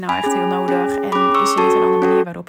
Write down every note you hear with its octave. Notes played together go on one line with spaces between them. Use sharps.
G#5 B5
C#4 G#4
C#4 G#4
C#4 G#4 B5 D6
C#6 E6
C#4 F#4 A4 A5 C#6
C#4 F#4 A4